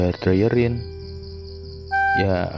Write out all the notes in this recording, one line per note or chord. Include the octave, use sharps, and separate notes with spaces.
G5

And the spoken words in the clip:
hair dryerin. Ya